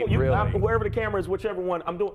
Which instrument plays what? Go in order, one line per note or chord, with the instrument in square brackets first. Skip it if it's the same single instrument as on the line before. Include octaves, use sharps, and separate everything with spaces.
[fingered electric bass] A1 E2 A#2 D#3